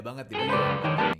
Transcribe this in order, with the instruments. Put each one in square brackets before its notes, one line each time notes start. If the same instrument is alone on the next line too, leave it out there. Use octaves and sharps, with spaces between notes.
[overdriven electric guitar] G#4 A4
[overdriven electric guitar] C#2 B4 [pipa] C5 D5
[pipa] D3 G4 C#5 [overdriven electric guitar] D#3
[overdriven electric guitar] G3 A#3 [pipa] B3 D#4 A5